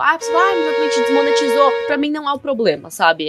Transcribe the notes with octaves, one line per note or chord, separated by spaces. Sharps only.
A#4 C#5